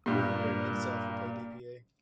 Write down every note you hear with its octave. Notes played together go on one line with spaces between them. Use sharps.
G2 A#2